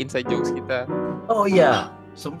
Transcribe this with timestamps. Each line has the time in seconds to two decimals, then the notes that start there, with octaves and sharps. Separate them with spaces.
0.25 D3 F3 G#3 B3
0.87 D#3 F#3 B3 D4
1.51 D#3 F#3 A#3 D#4 F#4